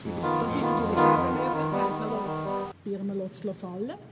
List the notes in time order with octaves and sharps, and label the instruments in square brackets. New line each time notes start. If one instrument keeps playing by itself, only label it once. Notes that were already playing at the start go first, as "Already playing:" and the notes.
[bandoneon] F2
D#3 B3 F4
F2
D#3 B3 F4
F2
D#3 B3 F4
F2
D#3 B3 F4
D#3
G3 B3
D#3
G3 B3
D#3
G3 B3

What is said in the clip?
Das, das ja. ist natürlich so. auch eine Möglichkeit. Man lässt, man lässt es fallen